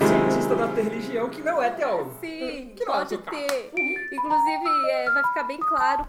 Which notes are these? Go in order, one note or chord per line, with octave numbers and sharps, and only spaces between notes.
C3 D#3 F#3 G#3 E4 F4
D7
A6
B5
A#5
G5
E6
D#5
F6
B5
D#6
A5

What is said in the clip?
cientista da religião que não é teólogo. Sim, Que não pode é caso. ter. Inclusive, é, vai ficar bem claro